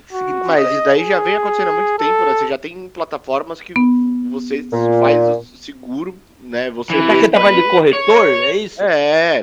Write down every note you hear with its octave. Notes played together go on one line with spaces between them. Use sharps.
F#4
D#5
G#4
A4
B3
A#2
E3
B4
C#5